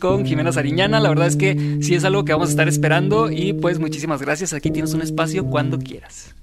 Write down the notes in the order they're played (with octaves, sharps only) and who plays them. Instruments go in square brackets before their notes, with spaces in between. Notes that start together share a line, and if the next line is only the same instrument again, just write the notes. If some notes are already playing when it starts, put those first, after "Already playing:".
[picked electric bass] C3
D3
D3
D#3
D#3
C3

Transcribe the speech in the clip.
con Jimena Sariñana. La verdad es que sí es algo que vamos a estar esperando y pues muchísimas gracias. Aquí tienes un espacio cuando quieras.